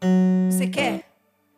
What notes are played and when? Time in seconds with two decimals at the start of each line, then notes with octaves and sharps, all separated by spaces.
0.02 F#3
0.78 C2